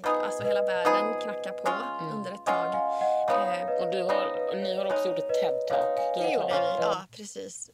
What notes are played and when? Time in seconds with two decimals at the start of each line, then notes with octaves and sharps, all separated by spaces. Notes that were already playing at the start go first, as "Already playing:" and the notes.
0.04 F3 B3 D#4 G#4 B4 D#5
0.44 B4 D#5
0.85 F3 B3 D#4 G#4
1.66 G#3 C#4 F4
2.46 G#3 C#4 F4 D#5 F#5
2.73 F5 G#5
3.01 D#5 F#5
3.28 C#3 F3 B3 D#4 C#5 F5
3.68 B4 D#5
4.09 C#3 F3 B3 D#4 C#5
4.35 B4
4.62 C#5
4.90 B2 G#3 D#4 C#5
5.29 B4 D#5
5.70 B2 G#3 D#4 C#5 F5
5.97 F5 G#5
6.24 D#5 F#5
6.51 A#3 C#4 F4 C#5 F5
6.78 B4 D#5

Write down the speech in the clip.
alltså hela världen knackade på Mm. under ett tag. Eh, Och, du har, ni har också gjort ett TED-talk. det gjorde vi. Mm. Ja, precis.